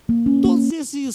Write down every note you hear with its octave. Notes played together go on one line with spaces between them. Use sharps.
A#3
C#4
A#3